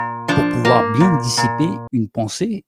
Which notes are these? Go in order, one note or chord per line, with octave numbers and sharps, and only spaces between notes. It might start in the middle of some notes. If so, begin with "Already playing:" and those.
Already playing: A#2
F3 D4
A#3
A#2
A#2